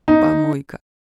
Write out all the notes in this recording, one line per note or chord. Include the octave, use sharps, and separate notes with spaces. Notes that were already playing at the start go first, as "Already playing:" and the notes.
D#4